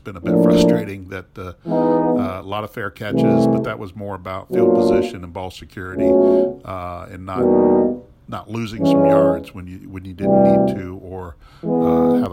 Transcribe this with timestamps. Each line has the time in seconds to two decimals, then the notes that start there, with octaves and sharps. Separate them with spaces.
0.25 A2 F3 A#3 D4
1.67 E3 G#3 B3 D#4
3.09 C2 C3 E3 A3
4.52 B2 F#3 A#3 D4 F4
5.94 C#2 B2 F#3 A3 C#4
7.36 E2 B2 G3 A#3 D#4
8.79 G2 E3 G#3 C#4
10.21 D2 C3 E3 G3
11.64 E3 G#3 B3